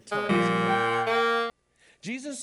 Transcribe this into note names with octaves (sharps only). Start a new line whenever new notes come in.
G#3
A#2 F3 G3
G5
A#3